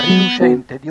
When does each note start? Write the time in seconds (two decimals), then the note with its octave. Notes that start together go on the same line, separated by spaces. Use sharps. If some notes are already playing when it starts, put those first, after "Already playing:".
Already playing: B3
0.10 F#3
0.41 B3 F#4